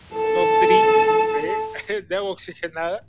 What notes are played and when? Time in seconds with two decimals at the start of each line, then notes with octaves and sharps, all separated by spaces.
0.15 A4 A5